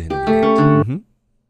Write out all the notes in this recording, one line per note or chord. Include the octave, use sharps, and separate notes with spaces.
G4
A3
C#4
D3